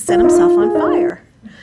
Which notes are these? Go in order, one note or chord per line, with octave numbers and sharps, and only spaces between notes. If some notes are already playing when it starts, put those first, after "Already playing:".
F4
D#4
F4
G#4
D#4
F4